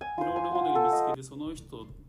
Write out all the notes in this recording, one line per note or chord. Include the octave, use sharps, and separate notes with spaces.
G#5
F4 C5
G#5
F4 F#5
A4
D#5